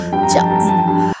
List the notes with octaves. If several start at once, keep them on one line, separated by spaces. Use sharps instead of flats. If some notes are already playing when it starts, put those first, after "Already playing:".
Already playing: F2
G2 G5
A#5
F3 A5
A5
G2 A#5
F3 A5
G5
G2 A5